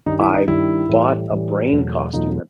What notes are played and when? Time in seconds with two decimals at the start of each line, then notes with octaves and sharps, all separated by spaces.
0.06 G2 D#3 G3 D#4
0.20 E4
0.34 D#4
0.48 G2 D#3 G3 E4
0.89 A2 E3 G3
1.30 A2 E3 G3
1.72 E2 B2 F#3 A3
2.13 E2 B2 F#3 A3 D#4 F4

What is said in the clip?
I bought a Brain costume at